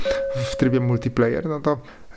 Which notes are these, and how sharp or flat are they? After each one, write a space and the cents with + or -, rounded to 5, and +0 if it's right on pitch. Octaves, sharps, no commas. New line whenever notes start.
C#5 -30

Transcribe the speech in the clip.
w trybie multiplayer, no to